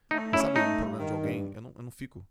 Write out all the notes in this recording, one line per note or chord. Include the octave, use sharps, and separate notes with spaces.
A3 D#4
C#4 E4
A3 D#4
G2
D#3
G2